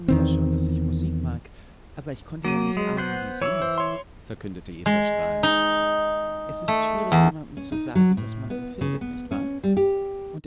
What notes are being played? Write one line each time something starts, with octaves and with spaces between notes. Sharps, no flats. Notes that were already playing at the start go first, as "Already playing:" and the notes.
E2 D#3 C4
F#3 A#3 D#7
G#3
B3 C5 F#5
E3 E4 C#5
C5
C#5 C6
G#3
D#4
A3
E2
C#4
D#4
F#3
A2
B3
C#3
B3
C#4
G3
G4